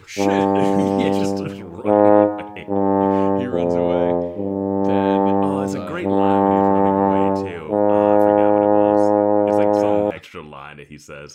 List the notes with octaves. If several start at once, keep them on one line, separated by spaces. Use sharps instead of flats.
G2
G#2
G2
F2
G2
G2
G#2